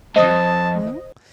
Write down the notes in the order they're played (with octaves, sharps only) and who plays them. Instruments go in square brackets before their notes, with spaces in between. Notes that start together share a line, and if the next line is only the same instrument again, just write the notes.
[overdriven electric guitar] F2 G#2 [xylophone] C5 D#6 [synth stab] D#5 [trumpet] A5